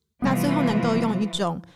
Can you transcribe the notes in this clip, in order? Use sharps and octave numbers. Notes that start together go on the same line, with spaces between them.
C3 E3 F3 G3 B3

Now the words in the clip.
那最后能够用一种